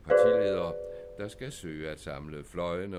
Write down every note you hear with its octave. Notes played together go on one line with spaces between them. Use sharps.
F#4 G#4 B4 C5 D5 F5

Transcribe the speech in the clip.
partileder, der skal søge at samle fløjene